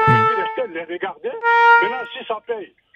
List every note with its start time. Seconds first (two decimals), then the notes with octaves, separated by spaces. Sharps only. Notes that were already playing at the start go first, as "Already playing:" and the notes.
Already playing: A4
1.44 A#4